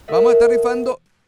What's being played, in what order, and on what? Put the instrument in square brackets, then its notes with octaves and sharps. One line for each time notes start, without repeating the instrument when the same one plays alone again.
[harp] F#4 A4 A#4 D#5 E5 F#5